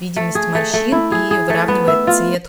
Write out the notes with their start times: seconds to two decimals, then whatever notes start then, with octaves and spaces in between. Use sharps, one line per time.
0.16 A3
0.35 G#4
0.55 A3
0.73 A3
0.92 E4
1.12 G#4
1.31 G#4
1.50 A3
1.68 B3
1.88 E5
2.07 F4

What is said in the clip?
видимость морщин и выравнивает цвет